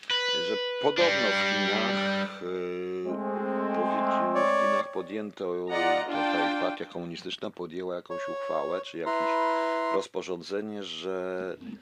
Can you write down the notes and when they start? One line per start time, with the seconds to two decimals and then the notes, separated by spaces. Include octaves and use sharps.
0.11 B4
0.98 G3 D4
3.06 G#3 A3 C4
4.35 C#5 D5
5.70 F4 D5 D#5 F#5 A#5
6.08 D4 F4 G5
8.10 C#5
9.06 E4 B4 A#5 C6